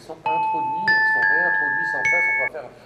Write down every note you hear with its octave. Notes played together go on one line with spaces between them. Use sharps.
A5
A6
G#6
C#7